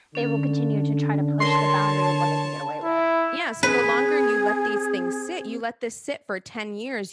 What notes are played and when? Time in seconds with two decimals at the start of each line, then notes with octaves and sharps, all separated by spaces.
0.15 D3 C#4 A4
1.40 A#4 C#5 A5 C6
2.84 E4
3.63 C4 G#4 B4